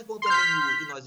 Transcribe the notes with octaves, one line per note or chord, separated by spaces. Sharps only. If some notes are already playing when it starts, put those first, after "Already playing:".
C6 F6 G6 B6